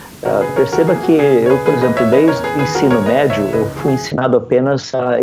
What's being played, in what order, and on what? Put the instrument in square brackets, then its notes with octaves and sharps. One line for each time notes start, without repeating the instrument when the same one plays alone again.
[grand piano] C#3 F#4 A#4
G#4 B4
C#3
A#4 C#5
E3 F#4 A#4
G#4
A#3
F#4
C#3 G#4
C#3 C#5
G#4 B4
E3 G#4 B4
B4 D#5
A#3
C#5 E5
C#4 B4 D#5
A#4 C#5
E2
G#4 B4
D#3 G#4 B4
F#4 A#4
G#3
A#4 C#5
B3 B4 D#5
C#2 C#5 E5
C#3 B4 D#5
E3 G#4
F#4
G#4